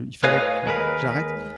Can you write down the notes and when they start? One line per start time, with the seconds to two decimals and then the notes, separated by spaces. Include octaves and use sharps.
0.24 A2 B4 C#5 D#5 F5 G#5
0.66 D#2 G#3 A#4 B4